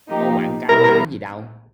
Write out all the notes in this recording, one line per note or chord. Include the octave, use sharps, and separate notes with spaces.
F3 A#3 D#4 G4
B2 G3 B3 E4 A#4
A#4